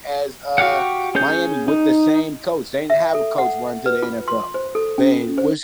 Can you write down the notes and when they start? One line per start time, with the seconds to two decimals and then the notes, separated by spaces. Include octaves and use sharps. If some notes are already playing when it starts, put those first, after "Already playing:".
0.58 F#4 G4 F5 F#5
1.15 C#4 G#4 C#5 G6
1.68 D#4
2.90 E5
3.15 A4
3.38 F#5
3.86 B4
4.03 F4
4.28 C6
4.54 C5
4.75 A4
4.98 C#4
5.38 C5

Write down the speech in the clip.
as uh, Miami with the same coach. They didn't have a coach run to the NFL. They what's